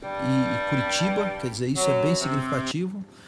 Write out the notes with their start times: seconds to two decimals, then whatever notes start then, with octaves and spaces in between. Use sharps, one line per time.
0.02 G2 G3
1.77 F#2 F#3
2.21 C3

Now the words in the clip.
e, e, Curitiba, quer dizer, isso é bem significativo.